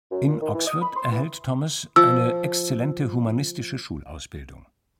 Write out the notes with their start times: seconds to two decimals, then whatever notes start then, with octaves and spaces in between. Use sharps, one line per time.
0.11 F#2
0.27 A#2
0.41 D#3
0.53 E3
0.66 D#6
0.82 B5
0.97 C6
1.11 E3
1.96 F3 E6